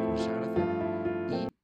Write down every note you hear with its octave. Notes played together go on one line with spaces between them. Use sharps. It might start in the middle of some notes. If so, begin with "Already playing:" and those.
Already playing: A2 F3 A3 C4 E4
F4
G2 F3 A3 F4
E4
F4
A#2 A3 C4